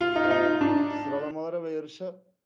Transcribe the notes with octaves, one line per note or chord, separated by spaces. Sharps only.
F4
D#4
F4
D#4
D4